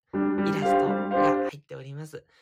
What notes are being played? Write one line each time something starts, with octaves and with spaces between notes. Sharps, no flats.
G3 D4
G3
D4 G4 C5 F5
G3
D4 G4 C5 F5